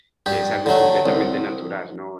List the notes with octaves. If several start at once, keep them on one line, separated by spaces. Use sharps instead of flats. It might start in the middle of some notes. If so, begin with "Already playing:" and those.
G2 G4
D3 F#3 A3
C2